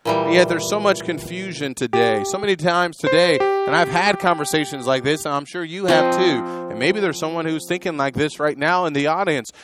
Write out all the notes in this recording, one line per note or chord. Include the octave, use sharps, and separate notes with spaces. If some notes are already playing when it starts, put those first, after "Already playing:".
A#2 E3 G3
G4
C5
G4
F3 C4 D#5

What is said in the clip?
And yet there's so much confusion today. So many times today, and I've had conversations like this, and I'm sure you have too. And maybe there's someone who's thinking like this right now in the audience.